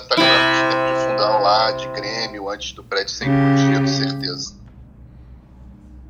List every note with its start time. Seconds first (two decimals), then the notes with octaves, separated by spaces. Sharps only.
0.17 C3 E4
3.23 C#3 G4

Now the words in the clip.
tá lembrando dos tempos de fundão lá, de Grêmio, antes do prédio ser implodido, certeza.